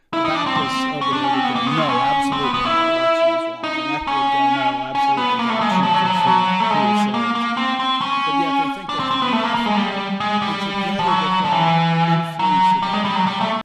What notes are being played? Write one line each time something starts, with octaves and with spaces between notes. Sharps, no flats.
E4
D#4
D4
C4
C4
C#4
D4
C#4
C4
B3
A#3
B3
C4
C#4
C4
B3
B3
E4
D#4
C#4
C#4
B3
A#3
A3
G#3
F#3
F3
F#3
F#3
F3
F#3
A3
G#3
A#3
A#3
C4
C4
C#4
D4
C4
C4
B3
A3
A#3
A#3
G#3
G3
G#3
G3
F3
F#3
F3
E3
F#3
G3
G#3
G3
F#3
G3
A3